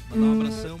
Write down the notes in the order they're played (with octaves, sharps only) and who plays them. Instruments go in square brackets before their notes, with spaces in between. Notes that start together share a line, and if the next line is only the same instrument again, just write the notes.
[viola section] A3